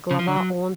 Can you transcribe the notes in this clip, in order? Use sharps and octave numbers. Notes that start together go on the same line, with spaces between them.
C#3
F3
D3
F#3